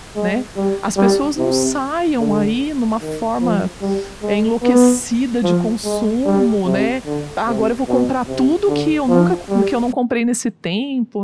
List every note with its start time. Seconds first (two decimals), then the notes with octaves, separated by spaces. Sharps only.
0.16 G#3
0.56 G3
0.97 G3
1.38 C3
2.19 D3
3.01 D#3
3.40 F3
3.82 G3
4.22 G#3
4.62 B3
5.43 F3
5.85 G#3
6.26 G3
6.66 C3
7.06 D3
7.47 C3
7.88 B2
8.28 C3
8.68 D3
9.09 F3
9.49 G3